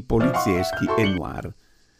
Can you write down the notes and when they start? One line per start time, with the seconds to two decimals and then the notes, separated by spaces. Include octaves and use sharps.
0.20 B2 E3 F3 D5 F6
0.33 D#5 F5 F#5 C6 C#6
0.56 E5 F#5
0.73 F6 G6
0.86 E4 F#4 A4 C6 C#6
1.02 D4 C#7 F#7 G7